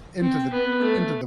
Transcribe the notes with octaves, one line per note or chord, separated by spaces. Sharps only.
C4
B3
A3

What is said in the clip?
into the into the